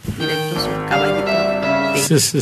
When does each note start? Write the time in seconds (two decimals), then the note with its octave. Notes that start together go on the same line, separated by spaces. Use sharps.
0.20 D#3 G5
0.56 G#1
0.91 G3 F5
1.26 G2 E5
1.62 C#3 E5